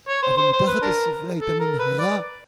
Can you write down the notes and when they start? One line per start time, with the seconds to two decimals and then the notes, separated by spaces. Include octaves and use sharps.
0.09 C#5
0.22 C5
0.37 C5
0.53 C5
0.67 B4
0.82 D4 A#4
1.40 A4
1.60 A#4
1.79 B4
1.99 D5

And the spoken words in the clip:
אבל מתחת לספרייה הייתה מנהרה